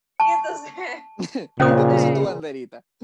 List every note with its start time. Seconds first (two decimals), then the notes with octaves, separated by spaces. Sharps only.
0.20 A5 C#6
1.60 A#2 C#3 C#4 C5 D#6